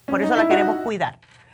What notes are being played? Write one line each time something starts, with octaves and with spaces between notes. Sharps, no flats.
C#4
D#4
E4
D#4 F#4